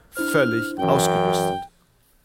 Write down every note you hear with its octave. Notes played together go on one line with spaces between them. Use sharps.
D4 E4 C5 F6
F#2 E3 C#4 G5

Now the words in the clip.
völlig ausgerüstet.